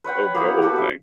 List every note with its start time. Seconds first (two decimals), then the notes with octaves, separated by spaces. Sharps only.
0.04 B4 C#5 F#5 G5
0.35 A#3 B3 E4 F#4
0.62 F#4 G4 A4 B4
0.76 B4 E5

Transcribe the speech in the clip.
over the whole thing.